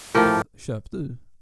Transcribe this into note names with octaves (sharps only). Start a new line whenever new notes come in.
A2 F3 A3 G4 A#4